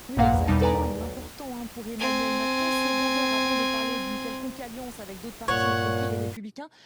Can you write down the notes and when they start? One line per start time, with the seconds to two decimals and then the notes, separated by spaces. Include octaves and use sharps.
0.17 A#1 G2 A#2 A#3 F5 F#5
0.33 E2
0.47 E2 B2 G3 D#4 A5
0.61 A4 B4 D5 G#5 A#5
0.74 D#2
1.01 B1
1.99 C4 G#5
5.48 G2 A#2 C#5 F#5